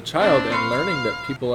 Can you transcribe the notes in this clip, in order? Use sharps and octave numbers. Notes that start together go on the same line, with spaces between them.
C4 D4
B4 F5 C6 C#6